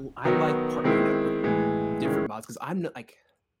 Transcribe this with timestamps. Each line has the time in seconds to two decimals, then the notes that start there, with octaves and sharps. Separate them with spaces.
0.25 D#3 F#3 B3 D#4 F#4
0.84 D#3 G#3 C4 E4
1.43 A2 E3 G#3
2.03 D#3 G#3 C#4 E4